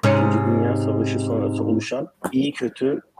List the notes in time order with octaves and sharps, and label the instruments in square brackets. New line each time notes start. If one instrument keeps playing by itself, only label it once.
[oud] G#2 C3 C#4